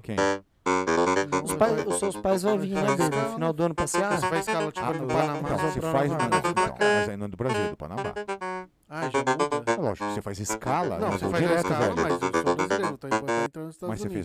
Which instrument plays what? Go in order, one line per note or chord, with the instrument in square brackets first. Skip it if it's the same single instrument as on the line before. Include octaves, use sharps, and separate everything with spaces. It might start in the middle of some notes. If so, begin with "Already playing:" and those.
[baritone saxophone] G2
F#2
E2
F2
F#2
G2
F#2
F#2
F2
E2
F2
F#2
G#2
A#2
C3
D#3
C#3
C3
C#3
F3
F3
F3
F#3
G3
A3
G#3
F#3
E3
D#3
D#3
D#3
E3
F#3
F#3
F#3
F3
F#3
G#3
A3
G#3
G3
G#3
G#3
G3
F#3
C3
C#3
C3
D3
D3
A#2
G#2
A2
G#2
G2
F2
F#2
F2
E2
F2
F#2
G2
E2
F2
F#2
E2
F2
F#2
G2
G#2
A2
A#2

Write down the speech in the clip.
Quem? Não. Os, é pais- vai- os seus pais vão Mas vir, né, baby? escala, No final do ano passear? Você faz escala tipo Ah, ali no lá- Panamá? Se pra faz, não, não, Brasil pra então, cá. Mas aí não é do Brasil, é do Panamá. Ah, já muda? É lógico, você faz escala, não, Não, é você voo faz direto, escala, velho. mas eu sou brasileiro, tá, vou estar entrando nos Estados Mas você Unidos.